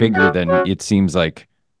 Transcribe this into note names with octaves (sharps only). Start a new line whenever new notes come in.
F#4 A4 D5 F#5
C#4 F#4 C#5